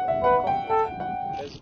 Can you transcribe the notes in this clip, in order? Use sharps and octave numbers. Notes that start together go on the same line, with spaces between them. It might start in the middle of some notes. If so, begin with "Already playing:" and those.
Already playing: F#5
E5
B4 F#5
G5
A4 G5
F#5
F#5